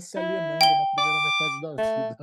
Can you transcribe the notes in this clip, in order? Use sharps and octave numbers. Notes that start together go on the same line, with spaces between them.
E4
G5 G7
D6
A3